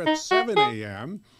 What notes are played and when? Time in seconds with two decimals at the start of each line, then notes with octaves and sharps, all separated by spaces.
0.06 D#4
0.31 F#4
0.56 G#4